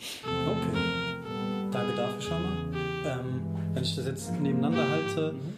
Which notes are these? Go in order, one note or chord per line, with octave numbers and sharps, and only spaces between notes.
E2 C3 F3 A3 C4 A4
A#4
A#2 G3 B3 A4
G#4
E2 C#3 E3 G#4
G4
G2 E3 G#3
G#2 F3 A#3
G4